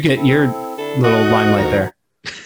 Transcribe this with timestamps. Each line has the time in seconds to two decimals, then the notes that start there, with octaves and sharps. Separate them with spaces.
0.16 C4 E4 A4
0.78 D3 D4 E4 A4
1.04 F#4 D#5 F#5 A5
1.20 D#2 D3
1.37 D2 F3
1.59 D#2 A#4